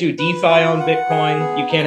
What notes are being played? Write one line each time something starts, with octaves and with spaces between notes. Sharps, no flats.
B4
F4
F#5
G#4
B3
D#4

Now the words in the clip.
do DeFi on Bitcoin. You can't